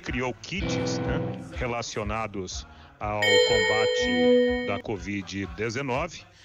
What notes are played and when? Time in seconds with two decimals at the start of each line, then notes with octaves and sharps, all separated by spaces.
0.62 B1 E3 C4
3.22 A4 B4 A#6 C#7 G7
4.02 B3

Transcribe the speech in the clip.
criou kits, né? Relacionados ao combate da Covid-19.